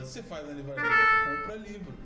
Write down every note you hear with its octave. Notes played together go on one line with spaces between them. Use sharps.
D4
A#4
A4